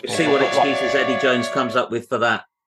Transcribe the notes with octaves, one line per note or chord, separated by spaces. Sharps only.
F#3 C#5 D5 E5 F5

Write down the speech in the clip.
People. See what excuses right. Eddie Jones comes up with for that.